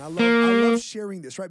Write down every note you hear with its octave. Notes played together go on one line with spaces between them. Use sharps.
A#3